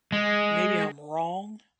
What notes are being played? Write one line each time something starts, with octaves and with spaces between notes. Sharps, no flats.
G#3